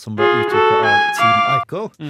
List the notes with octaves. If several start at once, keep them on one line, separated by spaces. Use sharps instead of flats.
F4 G#4
F#4 A4
G#5
F5 D6